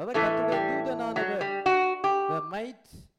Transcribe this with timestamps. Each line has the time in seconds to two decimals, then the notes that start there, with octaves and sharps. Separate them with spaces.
0.14 A2 E3 A3
0.52 G3
1.16 F#3
1.41 G3
1.66 F#4
2.04 G4